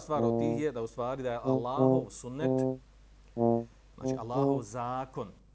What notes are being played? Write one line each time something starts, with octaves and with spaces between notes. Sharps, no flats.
A#2
C3
C3
C3
A#2
C3
C#3